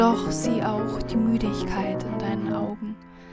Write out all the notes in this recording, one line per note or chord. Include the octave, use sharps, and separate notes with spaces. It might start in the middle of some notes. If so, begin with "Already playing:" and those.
Already playing: F#3
C#4 G#4
D#3
G#3 B3 E4
B2
A3 C#4 G#4
B2
F#3 B3
B2
F#3 C#4 G#4
F#3
B3 D#4
B2
A3 E4 A4
A2
E3
G#3